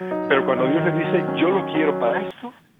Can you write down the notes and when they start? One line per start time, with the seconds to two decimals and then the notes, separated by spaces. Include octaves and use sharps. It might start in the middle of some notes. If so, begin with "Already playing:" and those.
Already playing: F#3
0.11 D#4
0.34 F#3
0.57 D#3
0.81 D#3
1.04 F#3
1.28 C#4
1.52 C#4
1.75 F#3